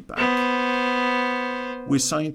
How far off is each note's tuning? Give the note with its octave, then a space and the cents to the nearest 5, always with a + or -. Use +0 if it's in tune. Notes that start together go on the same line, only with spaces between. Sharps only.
B3 +0 C5 +0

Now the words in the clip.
back, we're saying